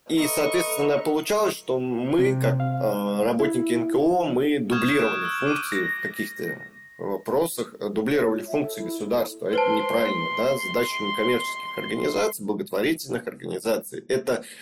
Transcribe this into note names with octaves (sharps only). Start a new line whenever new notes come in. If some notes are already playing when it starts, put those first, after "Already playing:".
A4 B4 D#5 E5 A#5 C#6
C3
F5
E4
C#6 D#6 F6 G6 G#6 E7
F#6 D7
E6
D6 D#7
A#6
C#5
F4
E5
A4
E4
B4 C5 A5 C6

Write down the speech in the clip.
И, соответственно, получалось, что мы, как э, работники НКО, мы дублировали функции в каких-то вопросах э, дублировали функции государства. Это неправильно. Да? Задача некоммерческих организаций, благотворительных организаций– это